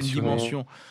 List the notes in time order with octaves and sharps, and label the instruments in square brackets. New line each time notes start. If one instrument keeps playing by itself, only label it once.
[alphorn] A#2